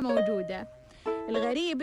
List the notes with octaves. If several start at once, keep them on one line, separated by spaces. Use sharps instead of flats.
C#5
D#5
E4 A4
C#5